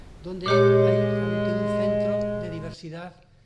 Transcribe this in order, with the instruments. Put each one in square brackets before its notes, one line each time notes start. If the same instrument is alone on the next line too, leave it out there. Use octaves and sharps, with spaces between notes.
[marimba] A#2 G4 C#5 [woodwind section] G#3